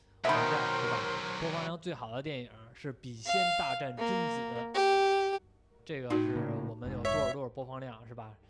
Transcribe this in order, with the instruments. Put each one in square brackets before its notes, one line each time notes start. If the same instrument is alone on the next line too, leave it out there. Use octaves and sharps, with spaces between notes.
[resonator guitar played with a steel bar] B2 D#3 [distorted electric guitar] F#3 G4 [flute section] A#4 C5 [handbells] E5 B5
[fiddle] F5
A#3
G4
[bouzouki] A2 [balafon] D#4 F#4
[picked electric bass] C#3 A#3
F1 G#2
[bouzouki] C#5 [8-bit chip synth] E5